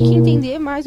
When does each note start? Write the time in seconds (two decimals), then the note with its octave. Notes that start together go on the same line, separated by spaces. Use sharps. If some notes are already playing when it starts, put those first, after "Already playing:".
Already playing: B2 A#3 E4 A#4